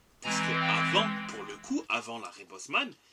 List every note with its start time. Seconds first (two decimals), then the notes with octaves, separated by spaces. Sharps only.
0.24 E3 G#3 C4 G#5 A#5
0.60 F5 G5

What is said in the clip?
puisque avant, pour le coup, avant l'arrêt Bosman,